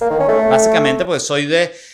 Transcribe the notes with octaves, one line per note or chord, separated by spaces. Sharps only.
A#3
D#3
C#4
A3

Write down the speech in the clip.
básicamente, pues soy de,